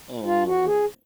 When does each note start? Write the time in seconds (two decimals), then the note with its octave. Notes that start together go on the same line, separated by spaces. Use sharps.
0.25 F4
0.47 F#4
0.66 G#4